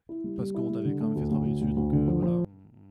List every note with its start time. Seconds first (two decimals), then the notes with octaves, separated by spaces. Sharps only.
0.09 E4
0.24 G3
0.40 G3
0.55 E4
0.70 G3
0.85 D3
1.00 A3
1.15 D2
1.31 D2
1.46 D2
1.61 D2
1.76 D2
1.92 D3
2.08 F3
2.22 F3